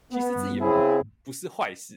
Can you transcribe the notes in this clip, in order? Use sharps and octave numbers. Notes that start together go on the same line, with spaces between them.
B3
C#3 C4 E4 G#4